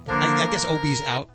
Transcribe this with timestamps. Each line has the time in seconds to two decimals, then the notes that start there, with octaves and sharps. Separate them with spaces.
0.08 D3 F3 A#3 D4 A#4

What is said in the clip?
I, I guess Obi's out.